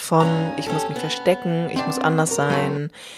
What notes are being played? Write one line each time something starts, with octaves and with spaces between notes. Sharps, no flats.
G2 C#4 D#4 A#5
C#4 G4 A4
B3
C4 D4
F#2 A#4
F#3 A3 C4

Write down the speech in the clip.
von, ich muss mich verstecken, ich muss anders sein,